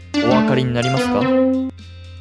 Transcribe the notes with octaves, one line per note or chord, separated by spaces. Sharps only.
D4
A3
F5
B3
C4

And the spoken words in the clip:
お分かりになりますか？